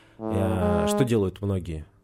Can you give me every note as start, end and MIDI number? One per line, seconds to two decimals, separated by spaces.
0.20 0.55 45
0.61 1.02 56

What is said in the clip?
Э, что делают многие?